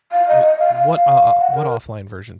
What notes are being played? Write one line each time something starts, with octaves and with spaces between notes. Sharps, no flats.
F5
D#5
D#5
F5
F5
F#5
A#4